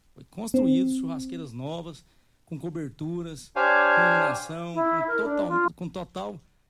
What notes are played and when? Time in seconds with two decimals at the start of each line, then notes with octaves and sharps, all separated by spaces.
0.54 C4
3.56 D4 G4 C5 C#5 F5 G#5
4.74 E4
5.08 A#4
5.24 D4
5.49 F4